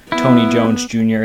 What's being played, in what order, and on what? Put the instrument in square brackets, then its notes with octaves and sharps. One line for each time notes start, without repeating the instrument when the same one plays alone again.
[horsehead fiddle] B3 [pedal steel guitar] E4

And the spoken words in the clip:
Tony Jones Jr.